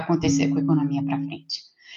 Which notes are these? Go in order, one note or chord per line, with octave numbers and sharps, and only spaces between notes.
D#3 C#4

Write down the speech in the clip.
acontecer com a economia para frente.